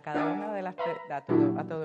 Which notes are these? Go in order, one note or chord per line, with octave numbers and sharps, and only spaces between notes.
D4 A#4 E5 F#5 G#5 D6
B4 E5 A#5 B5
A#2 F#3 D4 E4 F#4 G4